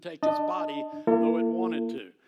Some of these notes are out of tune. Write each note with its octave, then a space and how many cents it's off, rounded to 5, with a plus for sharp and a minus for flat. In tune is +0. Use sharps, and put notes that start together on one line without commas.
D4 +30 D#5 +0 A5 +15
A#3 +0 E4 +45 A4 +45